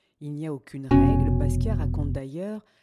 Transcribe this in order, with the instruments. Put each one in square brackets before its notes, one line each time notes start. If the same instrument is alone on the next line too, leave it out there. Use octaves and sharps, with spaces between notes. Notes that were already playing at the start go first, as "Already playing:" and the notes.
[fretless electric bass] F1 B2 [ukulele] C#4 F#4 G#5